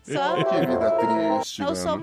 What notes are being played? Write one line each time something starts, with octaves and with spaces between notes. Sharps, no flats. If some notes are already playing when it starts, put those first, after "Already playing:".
F#3
C5
E4
F#3
F2
E4
A#4
E3
C4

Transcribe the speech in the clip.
Só Que não. vida triste, Eu sou mano.